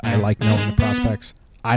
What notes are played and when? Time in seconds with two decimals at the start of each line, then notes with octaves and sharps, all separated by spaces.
0.04 A#2
0.41 G#3
0.50 A#3
0.57 G#3
0.79 B3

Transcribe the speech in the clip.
I like knowing the prospects. I